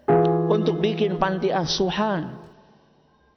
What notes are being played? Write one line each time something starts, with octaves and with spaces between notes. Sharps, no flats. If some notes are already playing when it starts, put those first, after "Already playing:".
E3 F4 G#4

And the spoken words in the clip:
untuk bikin panti asuhan,